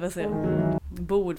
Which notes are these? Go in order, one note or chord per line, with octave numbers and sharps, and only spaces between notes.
G#3
D#3
F#3
E3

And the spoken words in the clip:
vill säga, bord